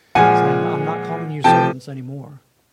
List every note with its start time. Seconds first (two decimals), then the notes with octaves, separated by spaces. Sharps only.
0.15 A#2 F3 G#3 F#5 G#5
1.44 C3 F3 A3 G5 A5